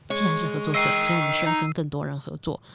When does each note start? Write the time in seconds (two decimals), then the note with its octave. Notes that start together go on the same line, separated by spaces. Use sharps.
0.10 G#3 C#5
0.75 D#5 G5 E6 C7 D#7
1.46 D#4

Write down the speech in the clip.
既然是合作社，所以我们需要跟更多人合作。